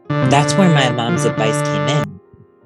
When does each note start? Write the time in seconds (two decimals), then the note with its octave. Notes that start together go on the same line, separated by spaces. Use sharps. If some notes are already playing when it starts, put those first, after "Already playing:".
0.10 D3
0.22 C3
0.32 D3
1.09 F3
1.16 D3
1.37 D3